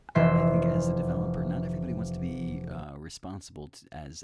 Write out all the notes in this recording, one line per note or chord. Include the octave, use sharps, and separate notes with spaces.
F1 E3 E5 C6